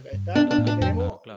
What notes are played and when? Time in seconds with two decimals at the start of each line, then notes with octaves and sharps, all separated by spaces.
0.13 G2
0.35 B3 D4
0.51 D4
0.58 A2
0.67 D4
0.81 F2 C4